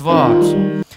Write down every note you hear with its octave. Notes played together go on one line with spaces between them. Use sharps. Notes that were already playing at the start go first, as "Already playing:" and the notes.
D#3 C4
F4
G3
G3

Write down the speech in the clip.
vārdus.